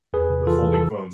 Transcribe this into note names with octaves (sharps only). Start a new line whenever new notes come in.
E2 G#4 B4
C3
E3 F4 A4
E3
A4